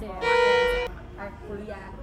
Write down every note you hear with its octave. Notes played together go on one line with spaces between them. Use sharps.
A#4 B4